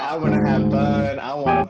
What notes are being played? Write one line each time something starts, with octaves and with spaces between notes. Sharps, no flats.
D2 G#2
E2 G4 G5 G#5